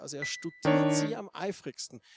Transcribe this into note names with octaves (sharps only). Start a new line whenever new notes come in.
B6
D#3 D4 C#5